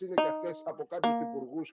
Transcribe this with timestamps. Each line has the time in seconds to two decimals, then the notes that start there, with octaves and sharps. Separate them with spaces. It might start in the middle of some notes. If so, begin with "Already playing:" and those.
0.18 D#4
1.04 A#3